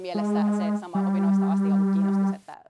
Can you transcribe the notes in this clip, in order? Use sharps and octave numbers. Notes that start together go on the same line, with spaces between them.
G#3
G3